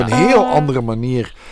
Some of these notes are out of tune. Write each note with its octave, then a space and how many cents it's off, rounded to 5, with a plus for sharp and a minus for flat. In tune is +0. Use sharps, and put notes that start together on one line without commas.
B3 +35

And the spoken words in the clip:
een heel andere manier